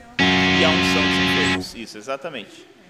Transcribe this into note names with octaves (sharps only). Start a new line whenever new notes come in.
F#2 C#4 F4